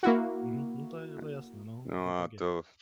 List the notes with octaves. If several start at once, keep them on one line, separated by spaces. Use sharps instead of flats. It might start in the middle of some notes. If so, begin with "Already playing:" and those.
A#3 E4 F#4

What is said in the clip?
Mm-hmm, no to je, to je jasné. No, no a to je.